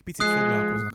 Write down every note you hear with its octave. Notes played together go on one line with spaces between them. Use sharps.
F3 G#3 D#6 F#6 C7